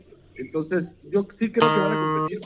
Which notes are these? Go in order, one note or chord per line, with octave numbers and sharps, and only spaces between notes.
D#3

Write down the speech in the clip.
Entonces, yo sí creo que van a competir.